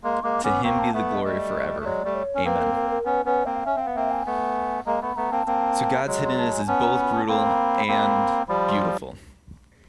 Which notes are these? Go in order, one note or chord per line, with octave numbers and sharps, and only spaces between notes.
G#3 A#3 C6
G#3 A#3 D6
B3 C#4 D6
A#3 C4 C#6
A5
A3 B3 E5
E5
D#5
G3 A3
A3
F#3 G#3 D5
G3 A3
C#5
C#4
A#3 C4 B4
A#4
A#4
A#4
B3 C#4 B4
B3 C#4 B4
A#3 C4 F5
F5
C#4 E5
C4 F5
B3
A#3 C4 E5
G#5
A3 B3
G#3 A#3 A#5
A3 B3 B5
A3 B3 A#5
A#3 C4 A5
A#3 C4
F#3 G#3
C6
A5
G#5
B3 C#4 A5
A#5
B5
A5
A#3 C4 B5
C6
B5
A#3 C4
F3 G3 B5
C6